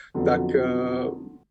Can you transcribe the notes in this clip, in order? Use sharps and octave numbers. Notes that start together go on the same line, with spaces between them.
F2 D3 F#3 B3